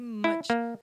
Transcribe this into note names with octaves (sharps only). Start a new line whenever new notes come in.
E4
A#3